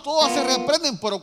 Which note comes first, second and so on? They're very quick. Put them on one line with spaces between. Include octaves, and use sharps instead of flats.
A#3 F4 B3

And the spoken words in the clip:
todas se reprenden, pero